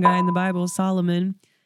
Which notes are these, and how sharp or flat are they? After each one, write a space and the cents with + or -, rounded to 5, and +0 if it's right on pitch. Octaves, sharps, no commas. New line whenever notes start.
B5 +20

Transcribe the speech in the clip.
guy in the bible solomon